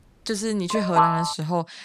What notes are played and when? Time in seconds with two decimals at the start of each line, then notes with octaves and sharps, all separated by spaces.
0.70 D#5 C6
0.96 A5 B5 C6 D6 E6